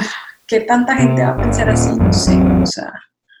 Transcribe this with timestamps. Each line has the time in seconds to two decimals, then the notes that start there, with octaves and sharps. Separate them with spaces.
0.99 C3
1.38 G1
1.64 D#1 A#2
1.99 A1 F#2 F3 G3
2.27 G#1 E2 F#3 C4